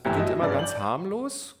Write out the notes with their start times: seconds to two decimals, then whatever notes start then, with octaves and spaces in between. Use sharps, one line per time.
0.05 G1 A2 E3 E4 G4 A#5
0.18 F#3 D#5 E5
0.39 G#1 G2 C#3 B4 D5
0.59 D5 G6 F#7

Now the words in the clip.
beginnt immer ganz harmlos.